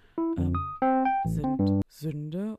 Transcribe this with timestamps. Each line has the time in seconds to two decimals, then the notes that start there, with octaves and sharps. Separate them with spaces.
0.18 E4
0.38 F2
0.55 D#6
0.82 C4
1.05 G5
1.25 A1
1.44 C4
1.59 G2